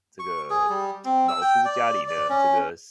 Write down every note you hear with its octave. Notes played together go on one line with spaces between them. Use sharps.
C#6
G#4
G3
C4
E6
G5
D5
D5
C#4